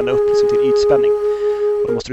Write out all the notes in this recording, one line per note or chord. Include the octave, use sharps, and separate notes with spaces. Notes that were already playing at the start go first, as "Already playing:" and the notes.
Already playing: G#4
A#4